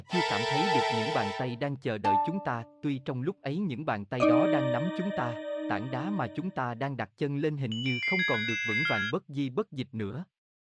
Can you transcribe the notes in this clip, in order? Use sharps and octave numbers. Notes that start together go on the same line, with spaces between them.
A4 A#4 E5 G5 A5 B5
D4 A5
D#4 D5 D#5
F#7
D7
C7
G#6
F#6
E7
C7
F6
G#6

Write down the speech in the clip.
chưa cảm thấy được những bàn tay đang chờ đợi chúng ta, tuy trong lúc ấy những bàn tay đó đang nắm chúng ta, tảng đá mà chúng ta đang đặt chân lên hình như không còn được vững vàng bất di bất dịch nữa.